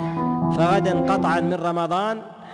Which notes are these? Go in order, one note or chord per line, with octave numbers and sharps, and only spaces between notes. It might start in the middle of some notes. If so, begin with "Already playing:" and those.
Already playing: E3
B3
E3
F4
C4
F3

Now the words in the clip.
فغدا قطعا من رمضان